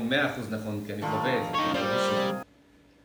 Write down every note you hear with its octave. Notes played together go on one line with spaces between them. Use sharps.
D#3 A3 D4 F4
D#4 C#5
A#2 G3 C5 D#5
C3 G#4